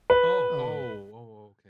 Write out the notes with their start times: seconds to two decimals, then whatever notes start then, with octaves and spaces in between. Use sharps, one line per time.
0.10 B4